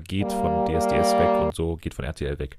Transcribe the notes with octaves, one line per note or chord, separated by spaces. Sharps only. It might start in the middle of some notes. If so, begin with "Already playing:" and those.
G3 A#3
G3 A#3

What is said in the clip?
geht von DSDS weg und so geht von RTL weg.